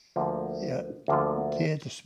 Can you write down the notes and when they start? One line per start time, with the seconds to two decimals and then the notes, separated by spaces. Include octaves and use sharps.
0.16 D2 D3 F3 A#3 F4
1.08 D2 D3 F3 A#3 F4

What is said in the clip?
ja tietyssä